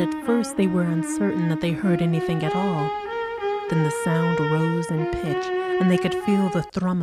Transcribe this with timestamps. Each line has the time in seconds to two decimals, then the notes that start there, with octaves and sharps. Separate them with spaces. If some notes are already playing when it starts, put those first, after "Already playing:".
Already playing: D#4
0.25 C#4
0.56 D#4
1.83 F4
2.14 F#4
2.45 G#4
2.76 G#4
3.08 A#4
3.40 G#4
3.71 A#4
4.97 F4
5.29 F#4
6.23 G#4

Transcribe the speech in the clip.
at first they were uncertain that they heard anything at all. Then the sound rose in pitch, and they could feel the thrum